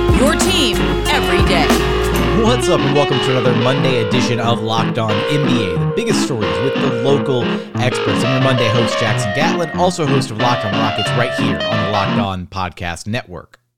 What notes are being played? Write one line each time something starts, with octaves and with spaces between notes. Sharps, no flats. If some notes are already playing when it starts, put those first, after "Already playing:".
Already playing: F4
F#3 A3 C4 E4
G2
D3 F#3
F4
F#2 F#4
F4 G4
D#3 G#3 C#4 E4 F#4 G#4
F#4 G#4
C#3 F#4 G#4
E3 G#3 B3 D4 F4 G4
B2 F#4
F4
G3 A#3 D4 F4 F#4
F#4
G#2 F#4 G#4
G4 A4
D#3 G#3 C4 G#4 A#4
A4 B4
E3
G#3 B3 D4
G#2
E3 G#3
D3 A#4 C5
F#3 B3 E4
D#3
G#3 C#4 E4
G2 A#4 C5
D3 G3 B3
A2
F3 G#3
A2
G#4 A#4
F3 G#3 C#4 A#4 C5
D5 E5
B2 D5 E5
C5 D5
F#3 A3 C4 C5 D5
C#5 D#5
B2 D#5 F5
F#3 A#3 D4 F4
F2
C3 E3 G#3
C3 D5 E5
D#3 F#3 A3 C#4 D#5 F5
F5
C#3 D5 E5
E3 G#3 C#4
D#5
E2 D5 E5
D5 E5
C3 F3 A#3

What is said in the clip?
your team every day. What's up, and welcome to another Monday edition of Locked On NBA, the biggest stories with the local experts. I'm your Monday host, Jackson Gatlin, also host of Locked On Rockets right here on the Locked On Podcast Network.